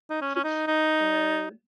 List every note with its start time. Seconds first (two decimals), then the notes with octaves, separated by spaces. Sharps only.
0.10 D#4
0.21 C#4
0.35 C#4
0.44 D#4
0.67 D#4